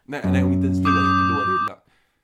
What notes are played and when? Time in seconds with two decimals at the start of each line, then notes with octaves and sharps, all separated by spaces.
0.24 F#2
0.85 D6 D#6 G6